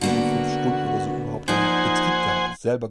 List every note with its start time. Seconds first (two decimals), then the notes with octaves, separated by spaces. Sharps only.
0.01 D3 A#3 B3 F#4
1.48 A#2 F3 D#4 C5 F#5 G#5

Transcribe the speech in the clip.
vier, fünf Stunden oder so überhaupt in Betrieb gehabt, selber